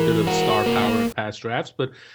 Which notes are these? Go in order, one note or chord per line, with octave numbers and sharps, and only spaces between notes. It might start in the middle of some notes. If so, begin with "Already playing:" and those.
Already playing: E3 F#4 G#4 A#4
F#4 A#4
A#3 A#4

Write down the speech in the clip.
bit of the star power of past drafts, but